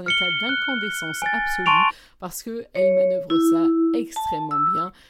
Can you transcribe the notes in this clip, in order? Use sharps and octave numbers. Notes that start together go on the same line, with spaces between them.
F6 C#7 G7
F#6
G#5 A6
A5 C6 C#6 D7 F7
C#5
E4
A5
E6